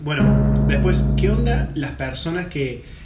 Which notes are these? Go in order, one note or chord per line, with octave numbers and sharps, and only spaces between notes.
A#1 C#3 G#3